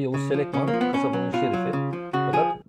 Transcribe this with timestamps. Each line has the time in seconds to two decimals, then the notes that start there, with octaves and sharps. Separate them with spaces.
0.14 C#3
0.34 F3
0.53 C#3 C#4
0.68 A#3
0.73 F3
0.81 B3
0.93 B2 C#4
1.13 F#3
1.33 B2 F4
1.54 F#3
1.73 C#3
1.93 F3
2.13 C#3 F#4
2.33 F3 G#4